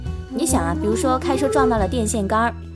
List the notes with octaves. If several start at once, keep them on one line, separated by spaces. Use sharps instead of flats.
C4
C4
C#4
D#4
E4
F4
F#4
D#4
F4
G4
A4
A4